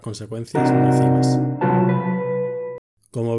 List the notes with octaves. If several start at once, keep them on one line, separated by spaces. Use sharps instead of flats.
C3 C4 D4 D#4 F#4 A#4
C3 F#3 F4 F#4 B4 A5
B4